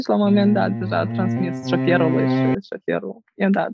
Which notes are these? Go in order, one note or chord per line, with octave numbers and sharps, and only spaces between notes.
A#2
A2
A#2
C3
C3